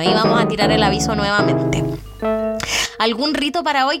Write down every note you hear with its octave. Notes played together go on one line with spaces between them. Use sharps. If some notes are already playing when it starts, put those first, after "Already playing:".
E3 G3 G#3 A#3 F#4
D#3 F#3 G#3 A3 G4 D#6
D2 D3 E3 A3 C#4 F#5
C3 D#3 D#4 E4 G#4
A3 E5